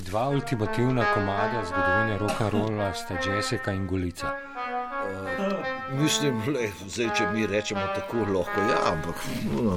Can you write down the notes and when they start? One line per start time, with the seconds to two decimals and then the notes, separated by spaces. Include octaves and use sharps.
0.29 A#3
0.65 A3
1.00 G#3
1.36 A3
1.72 C#4
2.78 A#3
3.13 C4
4.20 C#4
4.55 B3
4.91 C#4
5.26 C4
5.62 C4
5.97 A3
7.04 G#3
7.75 G3
8.10 G#3
8.46 G#3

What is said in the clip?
dva ultimativna komada zgodovine rock'n'rolla sta Jessica in Golica. Mislim, le, zdaj, če mi rečemo tako, lahko ja, ampak no,